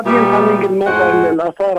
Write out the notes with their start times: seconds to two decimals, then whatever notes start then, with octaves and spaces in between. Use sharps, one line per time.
0.05 A#2 G3 A3 B3 G4
0.86 F2 A2 G#3 F#4 C5 F#5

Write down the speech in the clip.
بينفع ننقل موقع الآثار